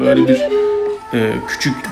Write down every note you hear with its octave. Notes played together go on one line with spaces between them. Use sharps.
C#5
E4
C5
D5
G#4